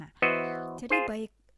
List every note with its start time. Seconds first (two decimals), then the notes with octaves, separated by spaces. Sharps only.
0.22 E3 B3 F#4 C5 D#5 E5
0.90 F4 G#4 C5